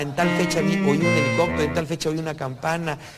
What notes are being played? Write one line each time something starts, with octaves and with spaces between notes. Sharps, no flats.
F3 D#4
G3
A#2 C5
E2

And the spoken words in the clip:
En tal fecha oí un helicóptero, en tal fecha oí una campana